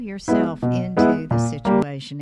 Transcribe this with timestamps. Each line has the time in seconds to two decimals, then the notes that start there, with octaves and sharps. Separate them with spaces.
0.28 G#3 B3 E4
0.62 B2
0.97 G#3 B3 E4
1.31 A#2
1.65 G3 A#3